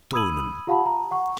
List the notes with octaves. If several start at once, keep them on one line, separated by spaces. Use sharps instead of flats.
B5 D#6 E6 G#6 D#7 F#7
F4 G4 F5 F#5 A5 B5
A#5
F#5 C#6